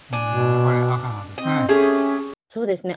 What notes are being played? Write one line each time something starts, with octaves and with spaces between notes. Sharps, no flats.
D4 G#5
B2
C4 D#5
A3 C#4 G4 G#4